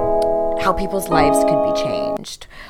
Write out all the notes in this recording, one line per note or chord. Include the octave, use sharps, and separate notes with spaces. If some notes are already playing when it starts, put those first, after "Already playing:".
Already playing: G#3 B3 E4
G#3 C#4 E4 D#5 D#6